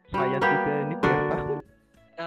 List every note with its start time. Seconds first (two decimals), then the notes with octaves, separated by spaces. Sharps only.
0.14 G3 F#4
0.41 G3 A#3 B3 G4
1.03 D3 D4 F#4 A#4